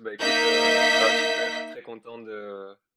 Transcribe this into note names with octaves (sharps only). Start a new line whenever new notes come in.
A#3 D#4 E5 G6 B6